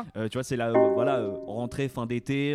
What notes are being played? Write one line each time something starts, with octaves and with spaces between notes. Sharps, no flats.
C#4 E4 F#4 G4 D#5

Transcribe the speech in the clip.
Euh, tu vois, c'est la voilà euh, rentrée fin d'été.